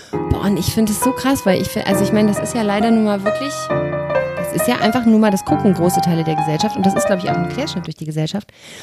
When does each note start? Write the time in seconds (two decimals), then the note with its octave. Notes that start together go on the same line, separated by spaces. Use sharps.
0.13 F2 D#3 G#4
1.02 B4
1.47 C5
1.91 F2 C3 D#3 D5
2.36 D#5
2.81 F5
3.26 D#5
3.70 F2 D3 D5
3.92 D5
4.10 D5
4.15 C5
4.37 D5
4.59 D#5
4.81 F5
5.27 G#5
5.48 G2 D3 G5
5.93 G5
6.38 G#5
6.60 G#5
6.83 G5
6.96 D5
7.05 D#5
7.27 F2 D3 F5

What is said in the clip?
Boah, und ich finde es so krass, weil ich finde, also ich meine, das ist ja leider nun mal wirklich, das ist ja einfach nur mal das Gucken große Teile der Gesellschaft und das ist, glaube ich, auch ein Querschnitt durch die Gesellschaft.